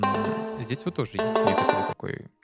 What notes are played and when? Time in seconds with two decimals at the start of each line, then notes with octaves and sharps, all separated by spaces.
0.03 C4
0.14 A3
0.24 A3
1.19 A3
1.35 A3
1.47 D4
1.58 C4
1.69 D4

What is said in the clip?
Здесь вот тоже есть некоторый такой